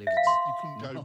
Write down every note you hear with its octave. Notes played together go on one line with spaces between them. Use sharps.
E5
F5
C6